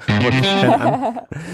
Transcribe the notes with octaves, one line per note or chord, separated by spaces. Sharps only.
G#2
B2
C3
G3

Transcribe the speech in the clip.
oder so, keine Ahnung.